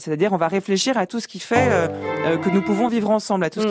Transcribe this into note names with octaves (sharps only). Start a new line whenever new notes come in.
G2 D3
D#3 A4 C5
E4 F5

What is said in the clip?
C'est-à-dire, on va réfléchir à tout ce qui fait euh, euh, que nous pouvons vivre ensemble, à tout ce Mm.